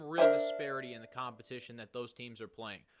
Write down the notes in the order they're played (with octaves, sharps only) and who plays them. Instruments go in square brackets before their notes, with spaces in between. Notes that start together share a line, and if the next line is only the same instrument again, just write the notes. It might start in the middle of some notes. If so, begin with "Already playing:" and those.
[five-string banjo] D4 A#4 C5 E5 G#5